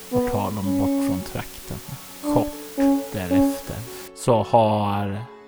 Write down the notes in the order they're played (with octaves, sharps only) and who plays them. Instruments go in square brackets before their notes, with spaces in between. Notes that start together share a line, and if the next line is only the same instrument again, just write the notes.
[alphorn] B3
C#4
D4
C#4
C#4